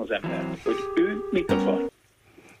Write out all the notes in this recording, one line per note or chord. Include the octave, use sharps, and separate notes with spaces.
E3 F#3 C4
G4 G#4
G3 B3 C#4 A#4